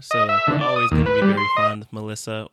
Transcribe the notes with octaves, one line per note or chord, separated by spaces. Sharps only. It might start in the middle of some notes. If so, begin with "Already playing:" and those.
D#5
E5
D3
D5
D#6
D#2
B4
G3
C6
D#5